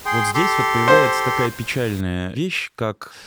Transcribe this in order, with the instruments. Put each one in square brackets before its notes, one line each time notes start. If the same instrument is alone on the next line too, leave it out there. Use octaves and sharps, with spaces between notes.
[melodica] G#4 G5 C6
G4 A4 C6
[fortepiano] C5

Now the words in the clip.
Вот здесь вот появляется такая печальная вещь, как